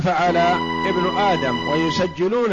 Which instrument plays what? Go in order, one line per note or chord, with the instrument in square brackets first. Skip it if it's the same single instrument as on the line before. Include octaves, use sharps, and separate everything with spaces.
[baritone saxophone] E2 [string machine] B5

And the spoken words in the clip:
فعل ابن آدم ويسجلون